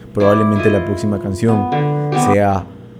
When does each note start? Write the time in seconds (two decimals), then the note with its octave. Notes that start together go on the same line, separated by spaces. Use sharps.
0.20 E4 D5
0.55 E4 F4 D#5
1.48 B3
1.72 D3
2.12 D3 B3 C4 G4